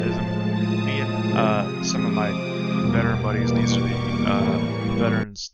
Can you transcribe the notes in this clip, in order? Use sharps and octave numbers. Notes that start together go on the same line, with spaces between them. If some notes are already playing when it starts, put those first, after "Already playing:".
Already playing: A2 F3 G#3 A5
D#6
C3 F3 G#3
D6
E2 B2 G3 A#3
C#6
A2 E3 G3 A#3 C#6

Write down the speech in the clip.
as I'm, me and uh, some of my veteran buddies, and these are the uh, veterans